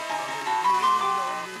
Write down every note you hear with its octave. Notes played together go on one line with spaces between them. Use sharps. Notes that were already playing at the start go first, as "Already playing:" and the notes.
Already playing: E4 D#5
G#5 A#5
D5
G#5 A#5
F#4 A5 B5
B5 C#6
F#4
C6 D6
G4 C6 D6
D#4